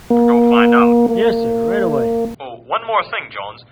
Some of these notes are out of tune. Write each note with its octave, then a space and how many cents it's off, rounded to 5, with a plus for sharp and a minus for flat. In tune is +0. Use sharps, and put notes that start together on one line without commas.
A#3 +30
A#3 -20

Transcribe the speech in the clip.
Go find out. Yes, sir, right away. Oh, one more thing, Jones.